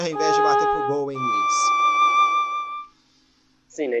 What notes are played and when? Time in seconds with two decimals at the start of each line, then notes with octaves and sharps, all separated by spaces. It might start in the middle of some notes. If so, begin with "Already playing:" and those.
0.16 G#4
1.18 D6